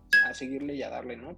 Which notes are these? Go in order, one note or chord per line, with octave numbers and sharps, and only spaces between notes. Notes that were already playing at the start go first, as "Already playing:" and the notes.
G#6